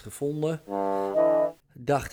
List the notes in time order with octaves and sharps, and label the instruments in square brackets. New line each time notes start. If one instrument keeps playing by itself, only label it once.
[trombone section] G2
[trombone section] D3 E3 [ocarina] D#5